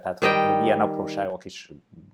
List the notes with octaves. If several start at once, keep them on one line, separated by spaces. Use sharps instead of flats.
D#3 G3 D#5 G5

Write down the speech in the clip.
Tehát, hogy, hogy ilyen apróságok is